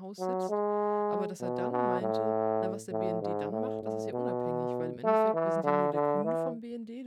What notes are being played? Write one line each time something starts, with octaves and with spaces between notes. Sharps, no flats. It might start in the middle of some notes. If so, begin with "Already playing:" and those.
F#3
G#3
B2
B2
A2
A2
G#2
A2
A2
B2
A3
E3
D3
D3
E3